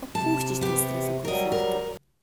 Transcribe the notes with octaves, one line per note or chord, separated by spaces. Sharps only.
C3 A5
B3 G4
F#3 G3 A#4 D#5
A#4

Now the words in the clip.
opuścić tę strefę komfortu.